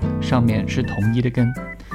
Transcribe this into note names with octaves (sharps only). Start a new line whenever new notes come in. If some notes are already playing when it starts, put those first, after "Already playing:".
F#2 D#3 A3 B3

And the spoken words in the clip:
上面是统一的根。